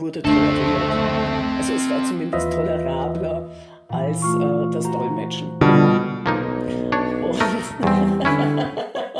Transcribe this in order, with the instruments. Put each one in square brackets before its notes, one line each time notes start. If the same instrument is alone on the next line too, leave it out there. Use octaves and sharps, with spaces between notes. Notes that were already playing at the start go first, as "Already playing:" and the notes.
[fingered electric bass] F#1 D2 [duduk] A3 [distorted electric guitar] C4 A4 [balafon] D4
[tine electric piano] D#2 E3 F4 B4 D#5 E5
[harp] A#2 E3
[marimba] A3 F4 C#6
[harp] F#4 C5 A#5
[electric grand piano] B2 [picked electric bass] D3 [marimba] G3 F4 B5 [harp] G#6
[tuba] B1 [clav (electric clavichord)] F3 A#3 D#4
[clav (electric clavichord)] D4 C#5
A3 A#4 D#5
[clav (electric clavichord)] E2 C4 [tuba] G3
[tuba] D3 [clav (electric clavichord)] C#4 E4 B4